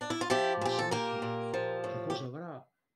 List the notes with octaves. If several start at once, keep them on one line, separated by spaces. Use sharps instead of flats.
D4
E4
F4
F3 E4 G4
A#2 G4
A4
A#3 G4 A#4
A#2
F3
A2
G4